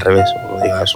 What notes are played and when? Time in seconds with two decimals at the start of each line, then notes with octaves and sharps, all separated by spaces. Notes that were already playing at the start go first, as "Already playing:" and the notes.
0.18 F5
0.61 E5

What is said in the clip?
revés, o diga es